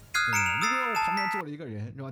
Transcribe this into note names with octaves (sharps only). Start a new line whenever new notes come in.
D#6 F6 F#6 G#6 C7 D#7
A#5 C#7 D7 E7
F7
D#6 E6 A6 C7
A5 E7
B6